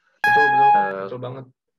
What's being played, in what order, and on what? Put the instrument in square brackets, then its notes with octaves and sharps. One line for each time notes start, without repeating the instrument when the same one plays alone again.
[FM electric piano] G#5